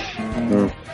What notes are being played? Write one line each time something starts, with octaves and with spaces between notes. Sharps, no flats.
A2 D#3 F#3 A3 C#4
A#2
B2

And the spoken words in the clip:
Mm.